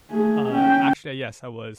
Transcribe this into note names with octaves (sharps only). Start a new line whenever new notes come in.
A3 G#4
C#4 G5